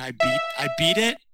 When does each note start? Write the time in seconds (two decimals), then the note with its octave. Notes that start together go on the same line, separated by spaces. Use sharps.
0.20 E5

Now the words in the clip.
I beat I beat it